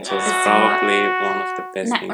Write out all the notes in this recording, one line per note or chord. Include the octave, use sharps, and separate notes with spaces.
F#4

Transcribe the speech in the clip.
it was Es war- probably one of the best Na, things.